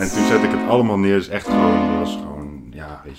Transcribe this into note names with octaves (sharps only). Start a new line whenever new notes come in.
A3 C4 D#4 F#4
G#3 B3 D4 F4